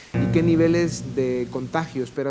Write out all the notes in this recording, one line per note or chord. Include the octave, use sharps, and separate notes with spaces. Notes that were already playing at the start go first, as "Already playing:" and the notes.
B1 F2 A#2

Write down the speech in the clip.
y qué niveles de contagio espera